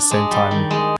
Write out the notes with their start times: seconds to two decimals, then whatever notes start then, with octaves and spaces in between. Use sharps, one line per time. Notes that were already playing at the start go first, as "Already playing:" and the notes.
Already playing: D4
0.11 G#3
0.31 G3
0.51 D#3
0.71 G#3